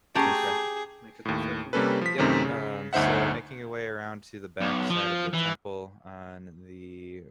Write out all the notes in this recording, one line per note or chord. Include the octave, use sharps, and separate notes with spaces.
A3 C#4 G4 G#4 A#5
D#2 A2
C3 G3 A#3 C#4 A4 B4
F3 B6
F#2 C3 D#3 A3 C4 C#4
C#3
G1 D2 D#4 C5 E5 F#5
B1
F3
E3